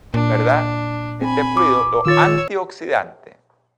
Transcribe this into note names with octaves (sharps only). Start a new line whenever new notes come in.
A#2 D4
C4 G#5 B5
D6
D#3 F4 C#5 E6 A6